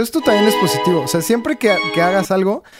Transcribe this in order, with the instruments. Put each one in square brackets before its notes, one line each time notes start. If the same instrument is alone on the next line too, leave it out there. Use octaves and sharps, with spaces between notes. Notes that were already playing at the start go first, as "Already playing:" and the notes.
[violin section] B3 D#4 G#4 B5
D#4 G#4 C#6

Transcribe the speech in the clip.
esto también es positivo. O sea, siempre que, que hagas algo,